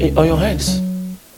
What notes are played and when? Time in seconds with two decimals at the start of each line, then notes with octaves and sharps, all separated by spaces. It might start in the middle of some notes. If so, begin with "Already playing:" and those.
Already playing: C#2
0.30 C#2
0.67 F#3